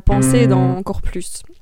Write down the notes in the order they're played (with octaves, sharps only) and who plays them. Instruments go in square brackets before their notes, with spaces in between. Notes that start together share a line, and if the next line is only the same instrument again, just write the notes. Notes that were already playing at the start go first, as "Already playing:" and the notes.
[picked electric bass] C3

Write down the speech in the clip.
pensées et dans encore plus.